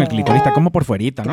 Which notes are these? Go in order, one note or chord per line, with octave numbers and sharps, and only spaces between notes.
A#4
G#4